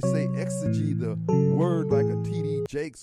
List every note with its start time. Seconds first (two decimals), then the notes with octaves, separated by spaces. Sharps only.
0.03 C3 F#3 C#5
0.66 A2 E3
1.29 C#3 F#3 A4
1.91 A2 E3 G#4